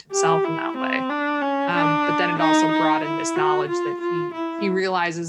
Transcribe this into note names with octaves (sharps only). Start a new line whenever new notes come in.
G4
E4
C4
D4
C#4
D4
D#4
D#4
E4
F#4
F4
F4
E4